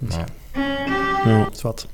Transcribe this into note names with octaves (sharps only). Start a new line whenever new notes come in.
C#4
G4